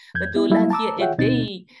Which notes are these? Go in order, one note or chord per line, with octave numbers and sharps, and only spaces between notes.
F2 G6 G#6
B3 E4
F#3 G3 A#3 E4 F5
A5 A#5 D6 E6
F4 G#4 C#5 E5 F#5 G5
D2 B2 C4 D#4 A6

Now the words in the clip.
و دولت یه